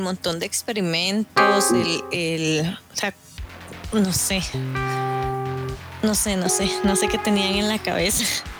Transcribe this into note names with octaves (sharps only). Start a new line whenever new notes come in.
C4 G4 G#4 C#5
C3
G4 G5
F#4 G#4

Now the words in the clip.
montón de experimentos, el, el, o sea, no sé, no sé, no sé, no sé qué tenían en la cabeza.